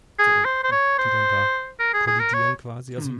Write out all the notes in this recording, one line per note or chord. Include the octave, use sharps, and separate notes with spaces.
G#4
C5
C5
C#5
C5
A#4
G#4
G#4
A#4
C#5